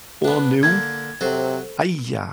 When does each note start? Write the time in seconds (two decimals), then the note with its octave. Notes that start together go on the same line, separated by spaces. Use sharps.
0.24 B3 D4
0.63 D3 A#3 G#6
1.21 C3 F#3 F#4 A4 C5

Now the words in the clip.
og nu eia